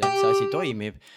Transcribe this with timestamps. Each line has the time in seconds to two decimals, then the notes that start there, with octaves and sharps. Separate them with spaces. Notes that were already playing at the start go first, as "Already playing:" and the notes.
0.02 G4